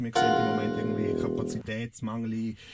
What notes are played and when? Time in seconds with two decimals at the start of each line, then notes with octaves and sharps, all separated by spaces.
0.16 E1 F4 A#4 F#5